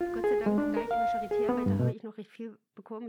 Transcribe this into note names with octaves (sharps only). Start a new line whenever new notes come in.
F4
G#4
G#3
D4
A#4
F5
G#4
B3
G2
B2